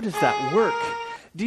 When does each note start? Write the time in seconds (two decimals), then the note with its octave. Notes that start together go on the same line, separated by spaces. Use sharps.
0.13 G#4
0.60 A#4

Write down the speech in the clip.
does that work? Do